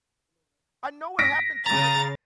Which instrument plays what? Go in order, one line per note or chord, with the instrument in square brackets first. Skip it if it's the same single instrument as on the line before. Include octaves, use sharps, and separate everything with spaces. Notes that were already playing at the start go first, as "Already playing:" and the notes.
[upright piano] A#6 B6 D7
[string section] C#3 A6 [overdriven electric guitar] A#5